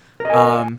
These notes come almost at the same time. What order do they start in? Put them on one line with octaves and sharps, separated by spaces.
A#4 D#5 G#5